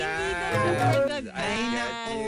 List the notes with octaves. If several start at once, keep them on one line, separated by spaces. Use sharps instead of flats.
G#2 C3 C5
F4
A#2 D#3 C#4 F#5
C#4 C#5